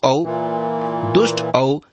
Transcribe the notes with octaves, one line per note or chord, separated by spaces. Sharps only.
A#2 E3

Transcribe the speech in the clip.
और दुष्ट और